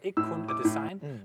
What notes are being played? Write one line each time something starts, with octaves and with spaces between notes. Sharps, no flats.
A2 E6
D6
A2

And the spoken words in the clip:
Ikke kun af design, mm.